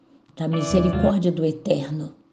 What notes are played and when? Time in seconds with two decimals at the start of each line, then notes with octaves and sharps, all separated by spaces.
0.53 E3 D5
0.70 D#1
0.93 D#2 C3 F#3 G#3 F4